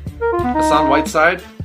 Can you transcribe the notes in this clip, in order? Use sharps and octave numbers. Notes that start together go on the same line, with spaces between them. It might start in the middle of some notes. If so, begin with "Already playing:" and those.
A#4
F4
B3
D#4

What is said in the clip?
Hassan Whiteside.